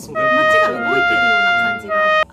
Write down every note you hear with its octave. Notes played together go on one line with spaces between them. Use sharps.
D#5
F5
D#5